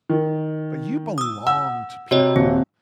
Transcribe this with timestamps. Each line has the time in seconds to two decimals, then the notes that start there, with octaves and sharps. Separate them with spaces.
0.09 D#3
1.18 D#6 E6
1.47 F#5 E6
2.11 C3 F#4 C#5 D#5
2.36 D#1 C4